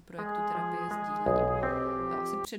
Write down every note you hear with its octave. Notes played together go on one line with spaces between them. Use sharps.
G#3 G#4
F3
G#3
B1
C4 G4
F3